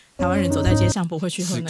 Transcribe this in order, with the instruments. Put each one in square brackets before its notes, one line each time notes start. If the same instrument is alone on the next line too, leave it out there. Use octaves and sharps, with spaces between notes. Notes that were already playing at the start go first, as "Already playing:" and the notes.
[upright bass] F#2 [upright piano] C#4
[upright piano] D#4
[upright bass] G#2 [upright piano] D#4